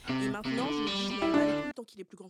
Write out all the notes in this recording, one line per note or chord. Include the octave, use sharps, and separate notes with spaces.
C3
C3
E3
D3
G3
G3
E4
D3 D4